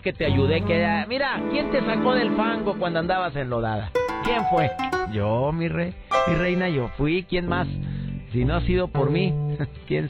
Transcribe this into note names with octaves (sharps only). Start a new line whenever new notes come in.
G1 F#3
G#3
E3 G#3 A3 D4 E4
B4
A2
A2
F#5
C5
C4
F#4
C5 E5 G5 D6
F#1
A#1
D3